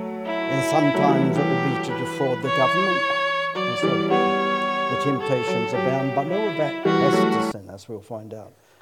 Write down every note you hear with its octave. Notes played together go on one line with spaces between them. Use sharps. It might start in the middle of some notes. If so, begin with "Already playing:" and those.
Already playing: F#3 A3
E4
F#3 A3
E3 G3
E3
E3 G4
B4
C#5
F#3 D5
E3 G3
G3 B3 C#5
A4
F#3
F#3 G4
E4
E3 G3 F#4
F#3 A3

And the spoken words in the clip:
And sometimes it will be to defraud the government, and so on. The temptations abound, but no one has to sin, as we'll find out